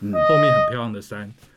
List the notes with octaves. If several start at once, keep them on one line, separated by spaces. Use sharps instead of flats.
D#5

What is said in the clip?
后面很漂亮的山。